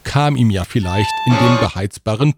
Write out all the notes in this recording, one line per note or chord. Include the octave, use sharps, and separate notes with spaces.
A5
E3 F3 C#4 D4 G#4 C#6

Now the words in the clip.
kam ihm ja vielleicht in dem beheizbaren